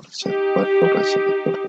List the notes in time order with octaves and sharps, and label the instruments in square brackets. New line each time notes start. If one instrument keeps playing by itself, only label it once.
[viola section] D#4 G4